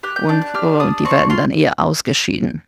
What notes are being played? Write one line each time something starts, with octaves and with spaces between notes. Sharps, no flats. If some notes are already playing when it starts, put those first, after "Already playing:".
G4 F#6
G6
D4 G6
F#6
G4 F6
D4 D#6
C4 C#6
F4 C6